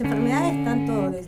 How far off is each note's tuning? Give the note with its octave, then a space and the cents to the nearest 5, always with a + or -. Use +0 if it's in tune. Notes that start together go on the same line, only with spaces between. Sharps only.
D3 +0 C#4 +15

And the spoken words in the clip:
enfermedades, tanto del